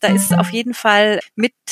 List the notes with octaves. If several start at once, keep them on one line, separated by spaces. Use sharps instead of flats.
G3
F3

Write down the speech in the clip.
Da ist auf jeden Fall mit